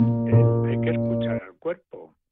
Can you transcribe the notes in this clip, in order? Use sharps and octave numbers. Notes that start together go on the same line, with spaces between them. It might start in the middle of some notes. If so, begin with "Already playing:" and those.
Already playing: A#2 A#3
A#2 A#3